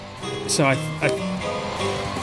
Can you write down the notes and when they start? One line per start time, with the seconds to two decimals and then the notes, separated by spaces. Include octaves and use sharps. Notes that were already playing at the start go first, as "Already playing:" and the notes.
0.22 C2 F#4 G#4
0.71 D#3 C5
1.01 C2 D#5
1.17 F#3 D4
1.40 F2 C#3 F3 G#3 B3
1.79 G3 C4 C#4 F#4 G4